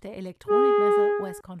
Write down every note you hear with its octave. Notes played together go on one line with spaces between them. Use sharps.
G#4